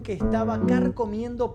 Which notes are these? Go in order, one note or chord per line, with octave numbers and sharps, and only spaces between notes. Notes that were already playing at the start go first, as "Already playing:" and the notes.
A2
F#3 B3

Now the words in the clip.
que estaba carcomiendo